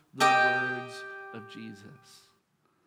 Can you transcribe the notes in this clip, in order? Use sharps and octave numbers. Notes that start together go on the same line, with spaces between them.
G4 D#5 G5 D6